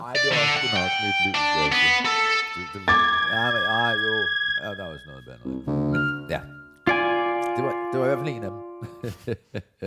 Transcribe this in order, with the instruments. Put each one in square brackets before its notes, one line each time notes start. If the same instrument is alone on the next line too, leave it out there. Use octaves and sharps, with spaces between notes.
[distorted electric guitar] D5
D3
F#5
G5
D4
B3
A4
[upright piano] D6 A6 [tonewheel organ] G#6
[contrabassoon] C2
[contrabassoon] D2 [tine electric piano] C#3
[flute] F6
[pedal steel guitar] F4 D5 G#5